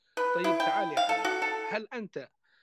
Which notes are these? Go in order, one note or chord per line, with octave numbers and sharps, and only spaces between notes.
B4
E4
G5
F5
A4
F#4
A4